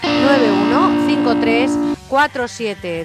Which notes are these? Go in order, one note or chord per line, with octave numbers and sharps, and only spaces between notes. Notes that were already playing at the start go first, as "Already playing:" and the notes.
D4 F4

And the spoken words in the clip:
9153 47.